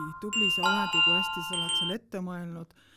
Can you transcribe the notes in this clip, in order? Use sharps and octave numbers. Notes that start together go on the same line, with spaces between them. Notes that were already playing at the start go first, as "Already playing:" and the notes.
Already playing: C6 F6
F7
A5 C6 F6
F7
G7
G7